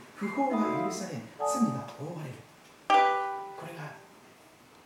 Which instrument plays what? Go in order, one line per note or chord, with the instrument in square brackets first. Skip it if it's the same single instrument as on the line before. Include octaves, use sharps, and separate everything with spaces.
[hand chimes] C7
D#4 E4 E5 F#5 B5 D#6
F#4 A4 D5 E6 C7
F5
[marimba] A4 D5 F#5 G#5 A5 D#6
[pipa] G4 B4